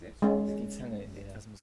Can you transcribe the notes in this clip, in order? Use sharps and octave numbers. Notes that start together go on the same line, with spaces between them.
G#3 C#4